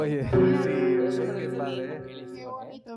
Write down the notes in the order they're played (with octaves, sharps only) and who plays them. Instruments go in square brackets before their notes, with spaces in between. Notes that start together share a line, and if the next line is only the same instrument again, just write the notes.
[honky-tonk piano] C3 F#3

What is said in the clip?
Oye, bonito, mira sí, eso me lo dice padre, mi hijo, ¿eh? qué Qué lección, bonito, ¿eh?